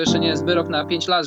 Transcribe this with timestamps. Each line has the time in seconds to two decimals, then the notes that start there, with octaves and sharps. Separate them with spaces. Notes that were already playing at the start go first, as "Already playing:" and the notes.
0.07 G2 E3 G3 A#3